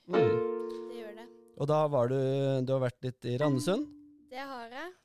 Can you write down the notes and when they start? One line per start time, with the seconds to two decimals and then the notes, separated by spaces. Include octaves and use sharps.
0.13 A#3 F4 A4 A#4
3.41 D4